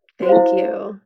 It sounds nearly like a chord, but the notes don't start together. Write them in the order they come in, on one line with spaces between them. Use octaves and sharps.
F#4 C5 F5 E4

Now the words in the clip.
Thank you.